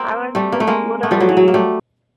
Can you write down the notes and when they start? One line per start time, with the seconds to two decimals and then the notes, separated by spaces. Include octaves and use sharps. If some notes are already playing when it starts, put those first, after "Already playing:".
Already playing: A#3 C4
0.35 G3 A3
0.52 A#3
0.60 A3
0.67 G#3 A#3
1.03 A3 B3
1.11 F3 G3
1.20 F#3
1.29 E3
1.37 F#3
1.48 A#3
1.54 G3 A3